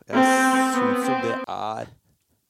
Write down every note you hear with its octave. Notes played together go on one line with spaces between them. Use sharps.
C4
B3
C4